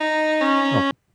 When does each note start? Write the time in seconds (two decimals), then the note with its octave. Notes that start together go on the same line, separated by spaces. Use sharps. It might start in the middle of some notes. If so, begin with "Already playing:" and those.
Already playing: D#4
0.41 C#4